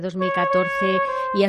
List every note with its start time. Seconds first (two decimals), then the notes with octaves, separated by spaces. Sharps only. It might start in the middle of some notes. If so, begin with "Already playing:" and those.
0.20 C#5
0.50 C#5
1.07 C5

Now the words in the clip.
2014 y a